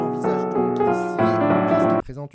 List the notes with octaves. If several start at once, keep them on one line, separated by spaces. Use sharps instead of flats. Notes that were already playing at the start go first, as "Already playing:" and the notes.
Already playing: B1 B2 E4 G#4
B1 A4
B2 G#4
G#4
B1 F4
A2 F3 E4
D4
B1 E4
E4
A2 F3